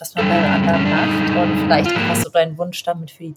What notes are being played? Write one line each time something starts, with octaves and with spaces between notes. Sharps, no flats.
F#2 D3 G3 A4
E4
D4
C#4
C4
C#4
D4
D#4
F4
G#2 F3 A#3 F#4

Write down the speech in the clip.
was man beim anderen macht und vielleicht auch, was so dein Wunsch damit für die